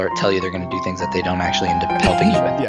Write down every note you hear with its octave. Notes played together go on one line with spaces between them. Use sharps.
A#5
F3 C6
C#6
C3
C6
C2 A#5
G#5
C2 G5
G#5
F3 G5
F5
C3 D#5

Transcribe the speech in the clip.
are tell you they're going to do things that they don't actually end up helping you with. Yeah.